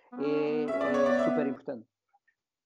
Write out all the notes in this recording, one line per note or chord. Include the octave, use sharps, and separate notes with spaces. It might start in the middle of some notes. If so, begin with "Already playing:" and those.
B3
C#4
B3
C#4 E5
D5
B3
C#5
B3 D5
B3 E5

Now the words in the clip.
é, é super importante.